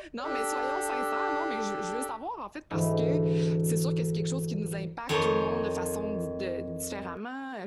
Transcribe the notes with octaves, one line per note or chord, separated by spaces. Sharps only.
D4 G4 A4
D2 G#2 E3
F2 D#3 D#4 C#5